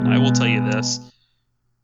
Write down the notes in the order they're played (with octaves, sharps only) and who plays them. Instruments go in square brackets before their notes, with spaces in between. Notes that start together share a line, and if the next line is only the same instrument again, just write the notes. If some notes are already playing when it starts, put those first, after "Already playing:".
Already playing: [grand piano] B2 G#3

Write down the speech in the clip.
I will tell you this